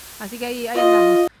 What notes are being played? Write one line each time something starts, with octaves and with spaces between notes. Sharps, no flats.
F4 D#5